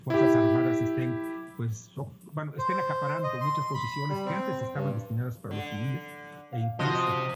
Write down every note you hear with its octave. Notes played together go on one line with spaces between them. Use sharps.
E4 G4
C5
D#5
C6
B5
G3
C4
G2
D3
F5
C3 F3 C4 F#4 D#5 A#5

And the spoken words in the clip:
Fuerzas Armadas estén, pues, bueno, estén acaparando muchas posiciones que antes estaban destinadas para los civiles e incluso